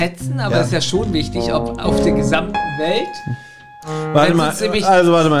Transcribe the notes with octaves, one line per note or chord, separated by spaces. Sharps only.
C3
B2
G1 E2 F4
A#2
D1 B1 F3 F#3 G#3 C#4
G#5
D#3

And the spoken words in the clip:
schätzen, aber Ja. es ist ja schon wichtig, ob auf der gesamten Welt. Warte mal, nämlich- also warte mal.